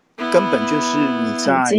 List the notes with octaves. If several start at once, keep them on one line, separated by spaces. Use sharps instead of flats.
B3 E4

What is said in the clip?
根本就是你在